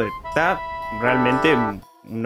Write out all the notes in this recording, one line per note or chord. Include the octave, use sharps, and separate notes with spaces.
C6
E5 B5
D4 G4 A4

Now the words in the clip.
de. Está realmente un